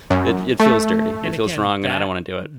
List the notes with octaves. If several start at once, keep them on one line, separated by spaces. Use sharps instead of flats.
F#2
A3